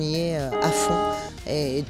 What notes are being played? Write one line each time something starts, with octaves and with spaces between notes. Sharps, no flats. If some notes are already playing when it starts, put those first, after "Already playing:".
G3 D4 D#4 G#4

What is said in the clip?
y est à fond. Et